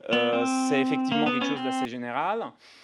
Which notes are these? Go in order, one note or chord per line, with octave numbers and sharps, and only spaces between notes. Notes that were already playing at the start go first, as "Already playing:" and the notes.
B3
C4
A#3
B3
B3 C#4
C4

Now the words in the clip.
c'est effectivement quelque chose d'assez général.